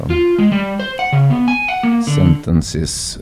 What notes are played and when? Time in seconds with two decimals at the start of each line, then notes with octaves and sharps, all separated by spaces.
0.10 F4
0.39 G#3
0.52 G3
0.80 C5
0.99 F#5
1.12 C#3
1.30 B3
1.48 G#5
1.68 F#5
1.83 A#3
2.07 D3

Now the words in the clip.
Ja. Sentences.